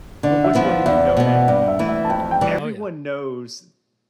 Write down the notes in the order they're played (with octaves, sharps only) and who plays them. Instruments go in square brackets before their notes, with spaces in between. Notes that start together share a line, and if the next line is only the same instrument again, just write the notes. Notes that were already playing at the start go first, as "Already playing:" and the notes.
[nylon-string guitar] D3 [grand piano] D5
[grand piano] E5
[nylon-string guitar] F3 B3 E4
[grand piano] F5
[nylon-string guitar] E2 [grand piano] E5
[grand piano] C5
[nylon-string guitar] B2 B3
[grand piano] D5
[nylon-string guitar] G2 [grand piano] D5
[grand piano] E5
[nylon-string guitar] E3 A3 E4
[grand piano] E5
A5
[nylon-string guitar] F2 [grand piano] G5
[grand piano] G5
[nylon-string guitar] E3 G3